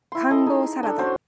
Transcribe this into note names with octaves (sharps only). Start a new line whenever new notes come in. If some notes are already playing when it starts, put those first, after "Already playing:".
E4 C6
A4 D#5
D#4 G#4
D4 A4
C#4 F#4 C5